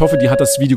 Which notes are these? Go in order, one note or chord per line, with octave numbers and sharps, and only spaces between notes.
C#5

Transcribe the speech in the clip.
hoffe, dir hat das Video